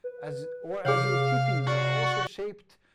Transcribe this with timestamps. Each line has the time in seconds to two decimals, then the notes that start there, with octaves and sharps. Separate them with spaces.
0.04 B4
0.85 C3 G#4 C#5 F5
1.67 F#4 D5